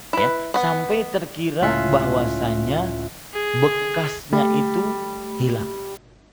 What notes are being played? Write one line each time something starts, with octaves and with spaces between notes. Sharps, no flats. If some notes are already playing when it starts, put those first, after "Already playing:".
E4 B4
B3 F#5
C#2 A2 C#4 F4 E5 F#6
G#4
G3 A3